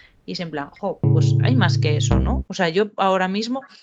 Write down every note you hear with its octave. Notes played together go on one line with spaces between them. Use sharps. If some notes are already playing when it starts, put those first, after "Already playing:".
A2 C#3
C2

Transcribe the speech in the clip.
Y es en plan, jo, pues hay más que eso, ¿no? O sea, yo ahora mismo